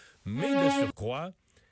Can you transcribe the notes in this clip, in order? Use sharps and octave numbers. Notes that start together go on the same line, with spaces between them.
C#4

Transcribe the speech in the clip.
Mais de surcroît,